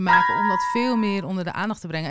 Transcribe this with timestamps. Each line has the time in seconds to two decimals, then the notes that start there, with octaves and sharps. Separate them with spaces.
0.09 A#5 B5 F6 G6 G#6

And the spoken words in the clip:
maken om dat veel meer onder de aandacht te brengen.